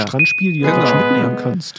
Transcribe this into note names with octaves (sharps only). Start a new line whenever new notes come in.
D#7
G#3 B3 G#4 B4